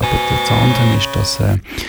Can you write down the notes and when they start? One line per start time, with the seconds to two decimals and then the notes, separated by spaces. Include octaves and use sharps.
0.02 B2 C5 G#5
0.69 C#3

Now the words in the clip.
Aber das andere ist, dass, äh,